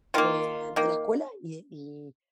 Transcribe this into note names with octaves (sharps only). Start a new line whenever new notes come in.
D#3 A#3 F4
D#3 A#3